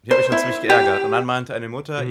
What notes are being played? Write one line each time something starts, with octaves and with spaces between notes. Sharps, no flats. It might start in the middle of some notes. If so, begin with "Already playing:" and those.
C5
E4
G4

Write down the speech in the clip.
Die hat mich schon ziemlich geärgert. Und dann meinte eine Mutter, Mhm.